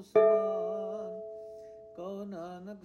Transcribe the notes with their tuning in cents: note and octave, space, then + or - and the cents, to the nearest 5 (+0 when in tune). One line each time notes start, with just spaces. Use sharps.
A4 -35 E5 +0